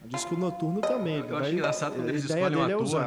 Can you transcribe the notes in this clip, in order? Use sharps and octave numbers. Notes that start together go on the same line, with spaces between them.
F4
D#5
D#5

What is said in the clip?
Disse que o Noturno também. Eu, eu acho engraçado quando eles escolhem um é ator, usar.